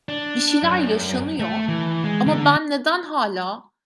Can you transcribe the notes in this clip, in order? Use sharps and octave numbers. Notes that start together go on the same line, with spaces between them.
D4
F#2
A3
E3
G#3
D3